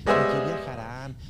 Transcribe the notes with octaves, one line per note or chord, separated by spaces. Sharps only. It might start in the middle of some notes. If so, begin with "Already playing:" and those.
G3 G#3 B3 G#4 C5 E5